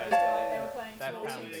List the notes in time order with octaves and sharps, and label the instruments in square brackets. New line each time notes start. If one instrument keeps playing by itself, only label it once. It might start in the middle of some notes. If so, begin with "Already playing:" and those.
[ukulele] C#5 D5 F5 A5